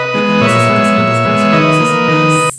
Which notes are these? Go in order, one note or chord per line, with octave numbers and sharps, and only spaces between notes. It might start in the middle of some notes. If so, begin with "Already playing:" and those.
Already playing: B4 D#5
G#3 B3
A#2 C#5 E5
G#3 B3
A#2
G#3 B3
D#3 B4 D#5
A#3
D#3